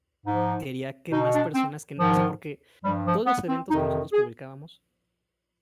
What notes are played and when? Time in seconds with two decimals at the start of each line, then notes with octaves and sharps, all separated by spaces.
0.26 G#2 F3 D#4
1.12 B2 D#4
1.34 D4
1.55 C4
1.98 G#2 D#3 F3
2.84 G2 F3 G3
3.06 F3
3.26 B3
3.48 C4
3.70 F2 C3 D#3 D#4
4.13 G#4